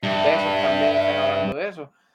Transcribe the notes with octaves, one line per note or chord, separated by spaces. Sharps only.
G2 E5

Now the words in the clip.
Besos también están hablando de eso.